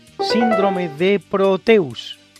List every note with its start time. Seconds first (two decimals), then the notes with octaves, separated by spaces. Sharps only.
0.19 G4
0.30 B4
0.41 F#5
0.51 E5
0.62 G4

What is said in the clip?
síndrome de Proteus,